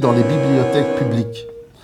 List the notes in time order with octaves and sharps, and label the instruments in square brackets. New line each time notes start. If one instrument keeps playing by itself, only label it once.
[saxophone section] E3 F#3 B3 [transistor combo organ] C4 D4 [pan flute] A#4 [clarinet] C#5